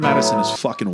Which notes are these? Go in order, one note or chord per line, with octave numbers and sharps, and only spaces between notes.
A2 F#3 B3 B5
A#5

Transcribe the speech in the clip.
medicine is fucking